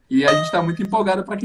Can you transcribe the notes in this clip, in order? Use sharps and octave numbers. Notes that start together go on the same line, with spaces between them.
D#5